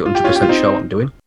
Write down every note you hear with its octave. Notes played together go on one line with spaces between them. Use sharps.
F4
G4
C#4 F4
G4
F4
C4 D#4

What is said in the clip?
100 percent sure what I'm doing."